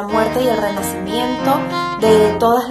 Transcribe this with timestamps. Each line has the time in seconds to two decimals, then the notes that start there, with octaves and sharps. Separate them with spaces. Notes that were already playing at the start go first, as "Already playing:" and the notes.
0.10 D#2 D#3 G#3 D#4
0.42 D#4
0.74 F2 D#3 A#3
1.06 D#4
1.38 C3 F3 C4
1.70 F4
2.02 F2 C3 F3 D#4